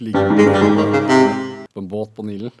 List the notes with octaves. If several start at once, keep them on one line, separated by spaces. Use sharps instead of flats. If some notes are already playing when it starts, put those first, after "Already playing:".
G2 G3
G#2
G#3
G2
G3
G#2 G#3
D#3
C#3
C3